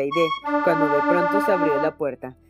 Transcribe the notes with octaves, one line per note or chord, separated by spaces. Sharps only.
C#6
D4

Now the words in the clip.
Aide, cuando de pronto se abrió la puerta.